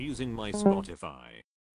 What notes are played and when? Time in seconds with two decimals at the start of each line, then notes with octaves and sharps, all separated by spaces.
0.54 G#3
0.66 G3